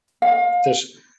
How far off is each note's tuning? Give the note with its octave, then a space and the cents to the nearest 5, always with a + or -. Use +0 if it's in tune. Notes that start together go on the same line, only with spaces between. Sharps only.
F5 +30